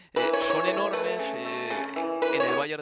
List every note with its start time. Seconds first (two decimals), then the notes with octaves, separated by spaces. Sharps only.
0.16 E3 B4
0.33 C#5
0.42 E3
0.50 C#5
0.67 A3 C#5
0.93 A3 B4
1.19 C#3
1.45 A3
1.70 C#3
1.96 E3
2.22 E3 B4
2.40 C#5
2.48 B3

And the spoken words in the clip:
eh, son enormes. Eh, en el Bayern